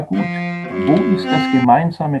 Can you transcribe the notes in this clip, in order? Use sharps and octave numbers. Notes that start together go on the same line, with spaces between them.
F3
F#2
C4